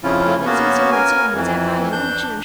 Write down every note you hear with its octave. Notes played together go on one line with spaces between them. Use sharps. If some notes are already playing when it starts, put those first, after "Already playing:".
F2 C#3 F3 C#4 E4 F4
A#3 B3 C#4 F#4
A#4 G#5
F2 E3
D4 G6